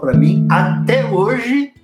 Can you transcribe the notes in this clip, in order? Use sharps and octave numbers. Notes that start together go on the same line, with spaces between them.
D#3 E3 A3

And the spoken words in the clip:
para mim, até hoje